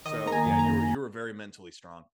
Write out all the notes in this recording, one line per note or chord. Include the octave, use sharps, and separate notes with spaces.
D#3 D#5
A#3 A#5
G#5
F#2
A#5
F#2